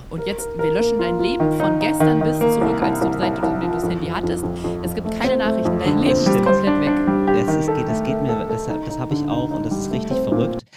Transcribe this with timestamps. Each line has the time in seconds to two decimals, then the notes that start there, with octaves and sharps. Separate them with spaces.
0.18 A#4
0.38 A#4
0.59 A#4
0.79 A#3
0.99 F4
1.19 F4
1.40 D#3
1.60 D#4
1.81 D#4
2.00 D#3
2.21 D#3
2.41 A#3
2.61 C2
2.82 C2
3.01 C2
3.22 C2
3.43 C2
3.63 F3
3.83 F2
4.03 F2
4.23 F2
4.43 F2
4.64 F2
4.85 F2
5.05 A3
5.24 C4
5.45 A3
5.65 F2
5.86 D3
6.06 C4
6.26 G3
6.46 C5
6.67 D4
6.87 D4
7.07 G3
7.27 G4
7.48 D#3
7.68 A4
7.88 A3
8.08 A3
8.29 A4
8.49 A4
8.69 D#4
8.90 D#4
9.11 D3
9.31 D#4
9.51 D#4
9.71 G3
9.91 A3
10.11 C4
10.32 A#2